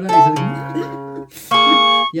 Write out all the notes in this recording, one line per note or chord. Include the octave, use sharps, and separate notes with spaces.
A4 E5
C#3
A#3 G#4 C#6